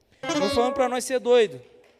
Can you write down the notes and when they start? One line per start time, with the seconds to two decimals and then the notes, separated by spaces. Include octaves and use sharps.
0.23 C4
0.29 E4
0.34 D4
0.40 C#4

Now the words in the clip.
Não falando para nós ser doido.